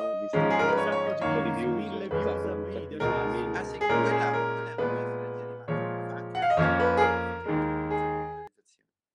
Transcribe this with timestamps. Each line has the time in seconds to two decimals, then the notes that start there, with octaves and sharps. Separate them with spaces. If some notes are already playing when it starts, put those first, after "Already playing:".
Already playing: D#5
0.33 G#2 F3 G#3 C#4
0.50 G#4
0.59 A#4
0.69 B4
0.77 C#5
0.92 C#5
1.06 D#5
1.21 F#2 D#3 A#3 C#5
2.11 F2 C#3 G#3 C#4 B4
3.00 C#2 B2 G#3 A#4
3.81 G#4
3.89 A#2 G#3 C#4 A#4
4.11 G#4
4.33 A#4
4.78 A#2 G#3 B3 B4
5.68 A#2 F3 G#3 C#5
6.35 F#5
6.42 F5
6.50 D#5
6.57 F2 F3 A#3 C#4 C#5
6.80 B4
6.97 G#4
7.01 A#4
7.46 D#2 D#3 G#3
7.91 G#4